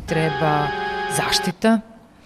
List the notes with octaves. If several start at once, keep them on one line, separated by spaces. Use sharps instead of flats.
F#3 G#3 G4 G#4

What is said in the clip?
treba zaštita,